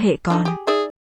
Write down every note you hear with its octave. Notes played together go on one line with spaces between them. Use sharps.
D4 D#4 A4
G4 G#4
D#4 G#4 D5 E5